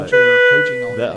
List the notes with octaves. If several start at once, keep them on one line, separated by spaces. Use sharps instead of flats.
B4